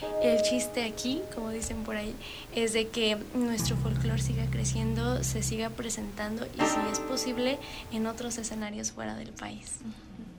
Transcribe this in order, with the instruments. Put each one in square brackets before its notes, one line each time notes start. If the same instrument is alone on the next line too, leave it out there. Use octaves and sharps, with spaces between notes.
[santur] D#4 G#4 D#5
D5
[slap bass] C2 A#2 E3
[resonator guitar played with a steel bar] C4 D4 D#4 G4 A4